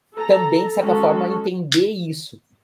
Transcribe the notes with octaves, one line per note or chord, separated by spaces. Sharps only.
A4 A#5
G#3 C#4 F#4 A4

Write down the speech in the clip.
também, de certa forma, entender isso.